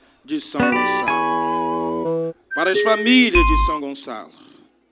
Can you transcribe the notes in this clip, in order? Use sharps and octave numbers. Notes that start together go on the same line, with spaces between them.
B3 F#4 D5
B1 G4 D5 B5
E2 G#5 C#6
E3
G6
G#4 A#6
G#1 C6 D#7